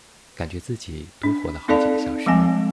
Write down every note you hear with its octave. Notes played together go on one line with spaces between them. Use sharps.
D4
C4 D#4 A4 D5 F5 A5
F3 G3 G#3 C4 G#5